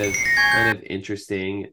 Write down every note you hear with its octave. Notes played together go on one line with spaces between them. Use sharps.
C#7
C7
A#6
G#5 C#6 G6 G#6
G6